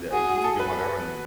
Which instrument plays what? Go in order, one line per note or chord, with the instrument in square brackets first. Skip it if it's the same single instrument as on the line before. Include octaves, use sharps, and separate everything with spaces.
[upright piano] F#4 [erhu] G#4
[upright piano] F#4
A4
B4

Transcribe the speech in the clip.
de ahí, yo me agarran en